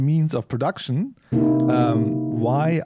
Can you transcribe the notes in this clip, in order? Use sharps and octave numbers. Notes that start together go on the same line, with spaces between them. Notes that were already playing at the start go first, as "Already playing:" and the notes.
C3 A#3 D#4 E4